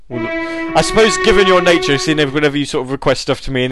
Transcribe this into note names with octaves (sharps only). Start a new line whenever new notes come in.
E4
F#4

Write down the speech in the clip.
We'll, I suppose, given your nature, seeing whenever you sort of request stuff to me in